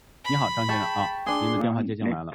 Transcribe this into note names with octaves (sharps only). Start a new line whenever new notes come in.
B5
G5 A5 C#6
D4 G#4 C6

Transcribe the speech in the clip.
你好，张先生啊，您的电话接进来了。